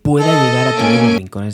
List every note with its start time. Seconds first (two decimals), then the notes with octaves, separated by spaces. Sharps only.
0.20 A4 D#5
0.77 A#3 C#4 G#5 D7